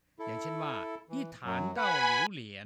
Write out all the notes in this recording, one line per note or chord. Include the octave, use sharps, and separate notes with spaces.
E4 A4
E3
F#2 F#3
B4 F#5 G#5 B5